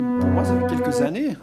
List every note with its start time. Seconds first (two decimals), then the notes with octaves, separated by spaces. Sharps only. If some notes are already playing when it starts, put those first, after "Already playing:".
Already playing: B3
0.18 F#2